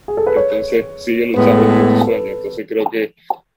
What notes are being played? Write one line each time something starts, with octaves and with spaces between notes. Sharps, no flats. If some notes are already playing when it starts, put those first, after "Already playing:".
G#4
A4
B4
C#5
A2 G#3 B3 B4
A4
A4
A4
A4
B4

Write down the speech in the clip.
Entonces sigue luchando por tu sueño. Entonces creo que